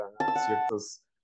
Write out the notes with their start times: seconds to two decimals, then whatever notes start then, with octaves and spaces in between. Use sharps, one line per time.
0.20 A5
0.28 E6
0.35 F#5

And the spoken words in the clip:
van a dar ciertas